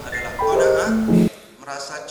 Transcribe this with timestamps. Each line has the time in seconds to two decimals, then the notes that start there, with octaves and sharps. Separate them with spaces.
0.12 A6 A#6 C7
0.39 A4 G5 B5
0.52 G4 G#4 A#4 C5 D#5
0.87 A3
1.08 D#3 F3 A3 D#4 G#4